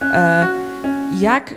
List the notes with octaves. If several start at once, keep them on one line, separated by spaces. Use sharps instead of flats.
C#4 F#6
F#4
C#4